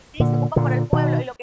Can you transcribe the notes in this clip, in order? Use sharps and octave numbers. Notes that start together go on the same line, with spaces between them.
A#2 D3
A#2 D3
B2 D#3